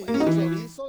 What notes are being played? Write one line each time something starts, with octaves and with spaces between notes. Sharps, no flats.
A#3
C#4
D#4
E3